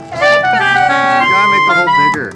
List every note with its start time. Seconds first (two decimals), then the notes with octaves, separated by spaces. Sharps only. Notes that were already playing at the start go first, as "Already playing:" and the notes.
0.21 D5
0.43 F#5
0.60 G4
0.75 F#5
0.89 C#4
1.20 C6
1.69 F5
1.87 B5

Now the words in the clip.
Hey, Fern! You gotta make the hole bigger.